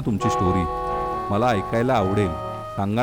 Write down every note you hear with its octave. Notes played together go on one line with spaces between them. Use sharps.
E3 F#4
E3
E3
A2
A2
A2
E3
E3
A2 D#5
F#3
A2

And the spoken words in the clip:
तुमची स्टोरी मला ऐकायला आवडेल. सांगा